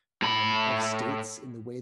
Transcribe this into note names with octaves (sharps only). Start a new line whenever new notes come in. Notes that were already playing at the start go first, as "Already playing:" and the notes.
A2 B5